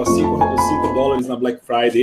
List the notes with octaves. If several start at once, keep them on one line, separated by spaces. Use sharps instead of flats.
F2 F3 A3 F4 C#6
A5
G#5
B5
B5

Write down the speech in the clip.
A 5 dólares na Black Friday.